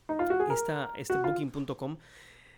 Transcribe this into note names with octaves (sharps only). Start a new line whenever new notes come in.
D#4
F4
F#4
G#4
A#4
F#4
F4